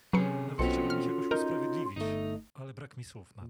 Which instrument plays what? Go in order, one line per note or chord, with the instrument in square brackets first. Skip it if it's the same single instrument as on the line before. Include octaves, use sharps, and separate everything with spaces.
[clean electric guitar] C3 G#4 [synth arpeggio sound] F#3 B4 C#7 [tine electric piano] C#4
[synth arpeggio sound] B1 [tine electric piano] B2 C4 C#7 [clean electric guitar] C#4 F#4 A4 [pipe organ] F4
[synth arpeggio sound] F6
[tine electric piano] D#4 G6 [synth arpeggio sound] A#4
[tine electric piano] G1 A3 [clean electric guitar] D#4